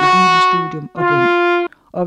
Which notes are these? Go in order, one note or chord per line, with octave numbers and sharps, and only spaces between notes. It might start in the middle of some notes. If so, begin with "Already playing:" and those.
Already playing: F#4
F4